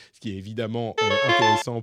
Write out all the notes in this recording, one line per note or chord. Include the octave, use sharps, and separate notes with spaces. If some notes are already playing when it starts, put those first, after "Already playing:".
A4
C#5
F4
A5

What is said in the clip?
ce qui est évidemment euh, intéressant